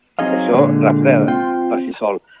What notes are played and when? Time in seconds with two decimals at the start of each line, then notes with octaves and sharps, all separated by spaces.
0.19 F#3 C4 D#4 G#4 D#5 F5
0.53 A#2 D3 G#3
1.28 C4 F4 G5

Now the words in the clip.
que això refreda per si sol.